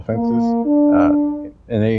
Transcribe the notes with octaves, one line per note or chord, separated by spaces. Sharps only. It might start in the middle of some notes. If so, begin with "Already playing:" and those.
A#3
D4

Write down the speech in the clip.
offenses, uh, and they